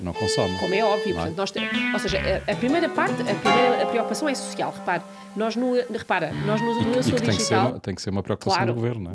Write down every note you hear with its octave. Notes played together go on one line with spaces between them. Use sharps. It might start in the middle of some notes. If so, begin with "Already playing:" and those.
A4
A3
B3
C#2
E3 A4
G#3 F#4
D2 B3
E3 B3
D3 E3 B3
G3 C4 G#4 F5 G5 C#6
D2
A#5
C#3 C4
D#3 D4
C#5
C4